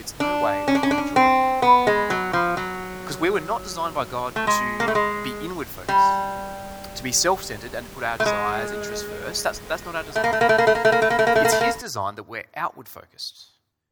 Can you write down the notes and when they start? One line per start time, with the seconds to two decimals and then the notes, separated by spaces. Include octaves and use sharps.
0.20 D4
0.68 C#4
0.75 D4
0.83 C#4
0.91 D4
0.98 C#4
1.16 C4
1.62 B3
1.87 G#3
2.10 F#3
2.33 F3
2.57 F#3
4.36 A3
4.47 G#3
4.80 A#3
4.88 A3
4.95 G#3
5.89 G3
8.20 A3
8.26 G#3
10.16 A3
10.24 A#3
10.33 A3
10.41 A#3
10.49 A3
10.58 A#3
10.67 A3
10.75 A#3
10.85 A3
10.92 A#3
11.02 A3
11.10 A#3
11.19 A3
11.27 A#3
11.36 A3
11.45 A#3
11.52 A3
11.61 A#3